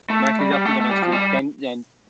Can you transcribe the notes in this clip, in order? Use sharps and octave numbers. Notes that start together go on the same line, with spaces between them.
A3
G3
G3
A3
A3
G3
F3
G3